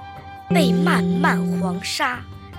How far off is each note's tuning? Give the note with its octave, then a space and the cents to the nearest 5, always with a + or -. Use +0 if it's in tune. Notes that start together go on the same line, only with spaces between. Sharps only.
F3 +20 G4 +0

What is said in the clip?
被漫漫黄沙。